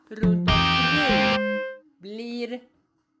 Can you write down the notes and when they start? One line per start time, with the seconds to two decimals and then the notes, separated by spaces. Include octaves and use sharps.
0.23 F3
0.48 F2 E3 A#3 D#4 G4
0.82 G5
1.09 G#3 C5